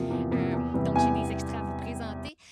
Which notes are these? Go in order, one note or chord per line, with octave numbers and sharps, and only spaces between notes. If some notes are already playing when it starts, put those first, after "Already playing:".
Already playing: E2 C3 F3 A#3
E2
C3 F3 A#3
E2
C3 E3 G3
E2 G#5